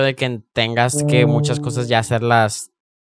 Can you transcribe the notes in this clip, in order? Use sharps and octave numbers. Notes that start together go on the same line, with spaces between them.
D3